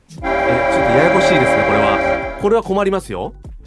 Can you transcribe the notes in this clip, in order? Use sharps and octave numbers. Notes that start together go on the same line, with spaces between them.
D#2 G3 C#4 E4 F5 G5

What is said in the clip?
えちょっとややこしいですねこれは、はい。これは困りますよ。